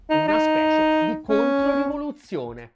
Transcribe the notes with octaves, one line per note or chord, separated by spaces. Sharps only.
D#4
D#4
C#4